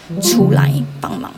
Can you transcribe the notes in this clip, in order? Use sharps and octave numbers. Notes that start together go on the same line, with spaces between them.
E3
G3
F4
A#3
C#3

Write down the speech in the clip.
出来帮忙。